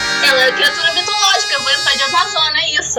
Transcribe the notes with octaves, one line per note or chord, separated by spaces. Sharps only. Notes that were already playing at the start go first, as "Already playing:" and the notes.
Already playing: G3 C#4 E4 G4 A#4
G#4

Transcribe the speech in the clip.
ela é criatura mitológica, eu vou entrar de Amazônia, é isso.